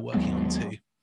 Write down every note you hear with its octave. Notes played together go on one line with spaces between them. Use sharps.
D#2 F#3 G#3 B3